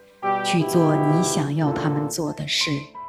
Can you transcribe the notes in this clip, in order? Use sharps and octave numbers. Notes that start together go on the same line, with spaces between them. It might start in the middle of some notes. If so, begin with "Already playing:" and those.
B2 G3 G4
G#1 B2 E4 G4
A1 A#2 D3 F4 A4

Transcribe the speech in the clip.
去做你想要他们做的事，